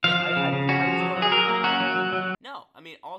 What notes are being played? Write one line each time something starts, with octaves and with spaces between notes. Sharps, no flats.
F3 F5
F3
C#3
C#3
C#4 F#4
F3
F#3
F#3
G#4
F#3 A#4
A#3
C#4 F#4
F#3
F#3
F#3